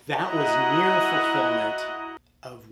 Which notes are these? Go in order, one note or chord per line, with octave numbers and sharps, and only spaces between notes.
E4 F#4 D#5 F#5 A#5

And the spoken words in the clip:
that was near fulfillment of